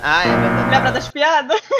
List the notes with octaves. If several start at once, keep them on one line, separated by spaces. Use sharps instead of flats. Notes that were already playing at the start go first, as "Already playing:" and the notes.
B1 A#2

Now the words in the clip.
Ah, é verdade. Lembra tá das piadas?